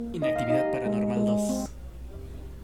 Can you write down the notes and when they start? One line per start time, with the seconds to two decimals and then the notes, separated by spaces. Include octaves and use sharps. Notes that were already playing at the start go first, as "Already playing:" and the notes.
Already playing: A#3
0.22 D#4 D#5
0.36 F5
0.50 D#4 G4 D#5
0.86 G#3
1.17 G#3
1.49 C4